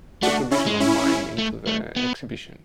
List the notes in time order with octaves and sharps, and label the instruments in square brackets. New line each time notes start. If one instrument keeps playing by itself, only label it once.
[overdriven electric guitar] A3 [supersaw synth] D4 F#4
[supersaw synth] C#4 E4
[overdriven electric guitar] G#3
[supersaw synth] C#4 E4
[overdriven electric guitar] A3
A3
B3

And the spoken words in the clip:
contribution of mine into the exhibition.